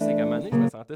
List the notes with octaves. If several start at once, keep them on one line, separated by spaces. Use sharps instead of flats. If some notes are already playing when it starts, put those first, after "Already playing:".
Already playing: E3 A3 D4
C#3 F#3 A#3